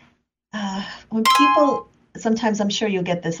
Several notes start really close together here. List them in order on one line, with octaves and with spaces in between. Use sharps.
C6 E6 G#5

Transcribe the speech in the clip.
uh, when people sometimes I'm sure you'll get this.